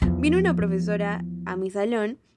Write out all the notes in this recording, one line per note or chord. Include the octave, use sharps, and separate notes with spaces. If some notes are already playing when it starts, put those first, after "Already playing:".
E2 F3